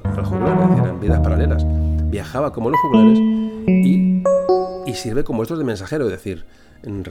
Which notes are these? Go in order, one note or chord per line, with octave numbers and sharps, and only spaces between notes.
D2 G2
F#3
E3 G3
B2
D#2
B5
A3
F#3
C#5
F#4